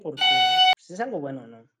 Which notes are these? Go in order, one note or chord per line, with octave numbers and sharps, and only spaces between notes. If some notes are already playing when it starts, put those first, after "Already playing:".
F#5